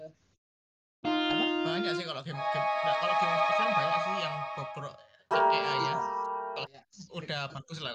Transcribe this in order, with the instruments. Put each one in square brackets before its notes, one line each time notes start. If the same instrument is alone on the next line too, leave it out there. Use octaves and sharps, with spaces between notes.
[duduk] D#4 [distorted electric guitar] F4
[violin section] D#5 E5 G#5 A#5 C#6 D#6
[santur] G3 A3 A#3 A#4